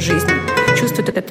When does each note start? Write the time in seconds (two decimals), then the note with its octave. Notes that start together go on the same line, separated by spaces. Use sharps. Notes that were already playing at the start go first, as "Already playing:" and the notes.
Already playing: F2 C3 D#3
0.10 G#4
0.28 F#4
0.48 C5
0.57 B4
0.67 C3 D#3 F#3 B4